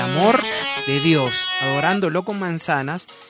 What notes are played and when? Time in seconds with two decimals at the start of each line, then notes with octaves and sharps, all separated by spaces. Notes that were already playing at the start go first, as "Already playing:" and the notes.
Already playing: F#3
0.20 A3
0.26 G#3
0.43 A3
0.51 D#4
0.60 C#4
0.77 G#4
1.27 F#4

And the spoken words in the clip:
amor de Dios, adorándolo con manzanas